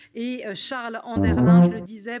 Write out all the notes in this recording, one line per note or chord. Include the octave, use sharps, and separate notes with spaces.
G2
E2
B2
F3